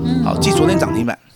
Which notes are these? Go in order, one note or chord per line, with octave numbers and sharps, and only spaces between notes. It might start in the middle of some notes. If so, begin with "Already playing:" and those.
Already playing: E2 C#3 E3 G3 A#3
F2 C3 D#3
G4
F4
E4
D#4
E4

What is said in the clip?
好，继昨天涨停板